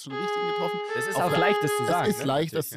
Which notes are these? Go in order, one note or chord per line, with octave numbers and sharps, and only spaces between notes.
G#4
A4
G#4
G#4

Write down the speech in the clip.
schon richtigen getroffen. Es ist auch der, leicht, das zu sagen. Es ist ne? leicht, das ja.